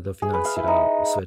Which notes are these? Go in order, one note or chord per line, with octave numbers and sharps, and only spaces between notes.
G#4
B4
F5
E4
D#4